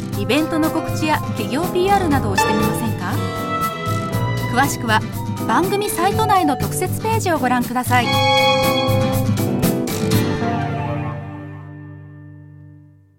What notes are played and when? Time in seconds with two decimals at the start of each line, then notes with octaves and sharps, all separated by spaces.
0.13 C4
0.77 F4
1.23 G#3 C4
1.79 B1 G2
2.38 E3 D4 A4 A#4 A5
3.16 F3 F#3 A#3 E5
3.73 E2
4.11 A#1 B5
5.17 A#5
5.36 D#4
5.49 G5
5.69 A#3
5.85 A4
6.13 F#5
6.54 A4
8.03 C4 G#5 C#6
9.47 F#3 G3 A3 B3
9.91 E3 F3 A4
10.41 F2 A#2 D3 F#3 A#3 B3
10.59 D5 G5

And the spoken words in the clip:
イベントの告知や企業 PR などをしてみませんか？詳しくは番組サイト内の特設ページをご覧ください。